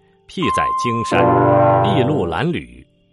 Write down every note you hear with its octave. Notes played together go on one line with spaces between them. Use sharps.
C6
G2 B2 D3 D4 F4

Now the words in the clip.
辟在荆山，筚路蓝缕，